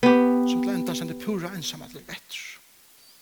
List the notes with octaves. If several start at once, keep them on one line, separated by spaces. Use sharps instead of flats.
B3 G4